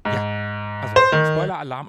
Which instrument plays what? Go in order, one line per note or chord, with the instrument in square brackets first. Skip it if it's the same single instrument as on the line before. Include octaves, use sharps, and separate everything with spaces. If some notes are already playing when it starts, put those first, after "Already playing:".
[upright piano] G#2
C5
D#3